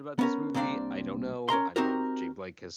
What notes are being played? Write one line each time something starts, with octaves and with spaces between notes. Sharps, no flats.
B3 C#4 A#4
C2 A#3 C4 D4 D5
C#4 A#4 A#5 C6
C4 D#4 F#4 G4 A#4